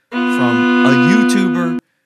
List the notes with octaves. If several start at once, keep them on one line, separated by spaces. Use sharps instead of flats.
B3 F4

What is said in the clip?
from a YouTuber